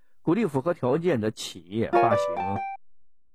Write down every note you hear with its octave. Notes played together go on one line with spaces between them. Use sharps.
F4 A#4 C#5 G#5
B4 D5
G5 A5
G5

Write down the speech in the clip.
鼓励符合条件的企业发行。